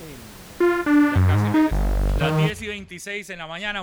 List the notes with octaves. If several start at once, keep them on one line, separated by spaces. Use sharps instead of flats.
F4
D4
F#2
G#2
D#4
G1
D#3